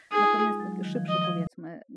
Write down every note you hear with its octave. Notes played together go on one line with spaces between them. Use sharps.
D#4 G#4
F4
F4
G#3
F#3
F#3
D#3
F3
F3 D#5
F3